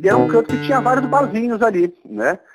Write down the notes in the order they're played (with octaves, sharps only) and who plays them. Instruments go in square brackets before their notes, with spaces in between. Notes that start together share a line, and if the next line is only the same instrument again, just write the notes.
[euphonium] B2 [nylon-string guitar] D#3
[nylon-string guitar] D3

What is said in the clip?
E era um canto que tinha vários barzinhos ali, né?